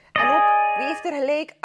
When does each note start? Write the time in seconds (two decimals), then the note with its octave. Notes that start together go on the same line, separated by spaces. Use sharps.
0.16 G#4 D5 D#5